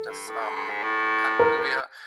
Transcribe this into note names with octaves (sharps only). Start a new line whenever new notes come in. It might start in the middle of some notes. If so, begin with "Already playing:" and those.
Already playing: A4
G2
A2
G2
G2
G#2
A2
A#4